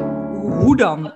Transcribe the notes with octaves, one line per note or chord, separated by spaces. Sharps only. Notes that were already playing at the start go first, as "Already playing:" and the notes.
Already playing: D2 D3 F#3 C#4 E4
B2 F#3 A3 E4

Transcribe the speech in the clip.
hoe dan?